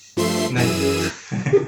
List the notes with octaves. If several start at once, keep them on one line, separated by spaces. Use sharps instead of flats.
G2 F3 A3 E5 C6 C7
F#2 E3 G#4 E6 D#7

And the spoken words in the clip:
نہیں